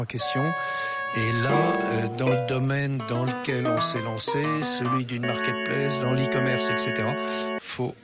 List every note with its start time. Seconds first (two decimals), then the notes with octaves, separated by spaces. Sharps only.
0.20 C#5 D5 F#5
1.49 G3 A3 E4 F4 A#4 F#5
2.27 B4 D5 F5
3.00 A3
3.15 E4
3.27 B3
3.48 A4
3.65 D#4
3.77 E3
3.96 C5
4.28 A#4
4.44 A#2
4.62 B3
4.85 A#2
5.23 A3 F#4 C#5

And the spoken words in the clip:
en question. Et là, euh, dans le domaine dans lequel on s'est lancé, celui d'une marketplace, dans l'e-commerce, etc. Faut,